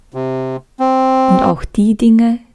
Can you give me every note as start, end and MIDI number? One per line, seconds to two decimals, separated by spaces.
0.14 0.57 48
0.80 1.50 60